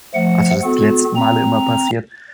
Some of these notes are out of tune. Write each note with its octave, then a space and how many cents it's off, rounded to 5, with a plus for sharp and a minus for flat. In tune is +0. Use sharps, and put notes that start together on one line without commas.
F3 +0 A3 -5 F#5 +0
B3 +45 F#4 -40 A4 -35
C4 +0 A#5 +5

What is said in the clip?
Also das die letzten Male immer passiert,